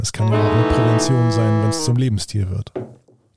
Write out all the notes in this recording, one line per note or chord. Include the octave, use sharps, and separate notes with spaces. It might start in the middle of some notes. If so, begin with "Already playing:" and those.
F#3
B2 G#3 A3 D#4
E3
D#3